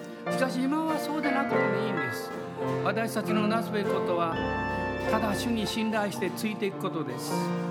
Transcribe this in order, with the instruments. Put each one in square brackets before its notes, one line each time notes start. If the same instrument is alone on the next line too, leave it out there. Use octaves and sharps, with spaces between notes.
[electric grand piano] A#3 B4 D#5 F5 G#6 C#7
C3 A#4 D5 F6 B6
E6 G#6 B6
[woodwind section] B2 [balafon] G#3 F4
[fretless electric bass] C2 G2 C3 [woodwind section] F#4 D5 [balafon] A4 A#4 [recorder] A5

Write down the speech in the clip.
しかし今はそうでなくてもいいんです。私たちのなすべきことはただ主に信頼してついていくことです。